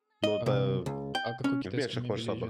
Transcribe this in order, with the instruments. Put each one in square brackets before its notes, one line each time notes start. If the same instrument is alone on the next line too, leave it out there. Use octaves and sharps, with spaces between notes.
[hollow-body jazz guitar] D#5
C3
C#2
G5
C#4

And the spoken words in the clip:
Ну, да, А о какой китайской мебели масштабах.